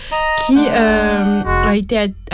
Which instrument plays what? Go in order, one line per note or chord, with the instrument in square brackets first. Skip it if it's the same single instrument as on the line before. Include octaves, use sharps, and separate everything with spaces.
[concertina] D#5 A#5
[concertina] G#3 [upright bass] A3 [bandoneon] D4 F#5 G6
[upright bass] F1 D3 [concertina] G#3 [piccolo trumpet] F#4